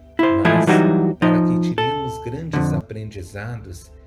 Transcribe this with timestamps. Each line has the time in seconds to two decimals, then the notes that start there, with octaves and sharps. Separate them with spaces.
0.19 E4 C5
0.45 E3 F3 G#3 A3 E4 G#4
0.67 E3 F#3 G3 D#4 F#4
1.22 F3 D#4
1.78 A4
2.53 F2 D3